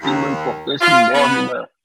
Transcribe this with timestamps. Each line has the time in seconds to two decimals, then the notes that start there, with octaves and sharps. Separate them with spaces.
0.02 D#2
0.81 F4
1.14 B3